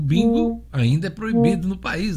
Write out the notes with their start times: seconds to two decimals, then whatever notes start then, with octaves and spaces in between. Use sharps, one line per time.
0.12 A#3
1.30 A#3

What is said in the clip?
bingo ainda é proibido no país,